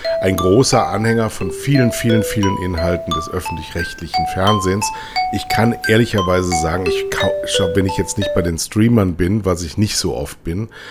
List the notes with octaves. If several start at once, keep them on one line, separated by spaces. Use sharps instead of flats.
E5
D6
G5
G6
G4
E5
B4
B5
E5
D6
A5
G6
F#5
C6
A5
F#5
F#5
G6
C6
F#5
G4
D5
B4
A5
D5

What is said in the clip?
ein großer Anhänger von vielen, vielen, vielen Inhalten des öffentlich-rechtlichen Fernsehens. Ich kann ehrlicherweise sagen, ich, wenn ich jetzt nicht bei den Streamern bin, was ich nicht so oft bin,